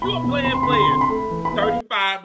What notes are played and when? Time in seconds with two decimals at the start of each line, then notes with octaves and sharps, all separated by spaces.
0.02 B2 B5
0.24 E2
0.45 C3 B5
0.54 C6
0.63 D2 B5
0.73 C6
0.82 B5
0.87 C3 C6
1.01 B5
1.09 A3
1.30 E3
1.45 B5
1.52 B3
1.62 F5